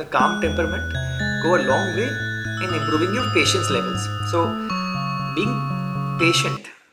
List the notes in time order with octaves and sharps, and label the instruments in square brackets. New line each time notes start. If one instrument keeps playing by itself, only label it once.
[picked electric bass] G#3 [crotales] F#6
[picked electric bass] E2
E2
[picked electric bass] C3 [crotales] G#6
[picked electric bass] G#3 [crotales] A6
[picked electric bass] G#3 [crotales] G#6
[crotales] G#6
[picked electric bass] A2 [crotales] F#6
[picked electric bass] A2
A2
[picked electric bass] A2 [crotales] F#6
[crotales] E6
[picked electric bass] A2 [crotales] D#6
[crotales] E6
[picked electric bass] A2
[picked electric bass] G#2 [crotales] D#6
[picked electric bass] G#2
F#3
G#2
G#2
A3
[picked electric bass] F#3 [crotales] C#6
[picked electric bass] C#3
C#3
C#3
F#3
C#3
[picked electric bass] C3 [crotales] E6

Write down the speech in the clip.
a calm temperament go a long way in improving your patience levels. So being patient